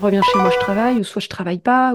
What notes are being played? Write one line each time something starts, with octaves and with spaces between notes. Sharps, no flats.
B5
B4
D6
F#5
B4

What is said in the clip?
reviens chez moi, je travaille, ou soit je travaille pas.